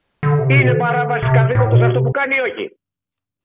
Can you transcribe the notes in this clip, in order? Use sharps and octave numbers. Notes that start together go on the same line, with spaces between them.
D3
C3
B2
D3
E3
D3
C3
A2
B2
C3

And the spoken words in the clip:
Είναι παράβαση καθήκοντος αυτό που κάνει ή όχι;